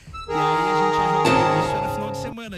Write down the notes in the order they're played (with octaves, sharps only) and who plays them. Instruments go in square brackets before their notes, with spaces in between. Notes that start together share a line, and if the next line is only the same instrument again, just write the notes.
[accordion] E6
D#3 G#4 A#4
[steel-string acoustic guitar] G#2 C#3 A5